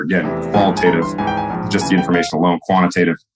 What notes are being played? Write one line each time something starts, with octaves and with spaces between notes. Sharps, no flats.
F1 E2 C3 E3
A#1 G#2 F3 G#5
G#5
G1 G2 E3 A#5
C6
G#1 G#2 E3 G#5
G5
G#5
A#1 G#2 F3
C#2 C#3 E3 G#5
G5
F5